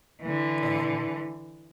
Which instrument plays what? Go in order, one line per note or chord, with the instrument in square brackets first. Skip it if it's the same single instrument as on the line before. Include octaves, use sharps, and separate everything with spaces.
[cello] D3 E3